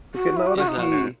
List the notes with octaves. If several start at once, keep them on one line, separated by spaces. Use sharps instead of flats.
F#4
E4
F#4
F#4
D#4
F#4